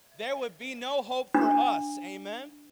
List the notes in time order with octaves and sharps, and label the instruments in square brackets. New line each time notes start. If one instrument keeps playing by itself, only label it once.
[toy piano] D4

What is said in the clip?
There would be no hope for us. Amen?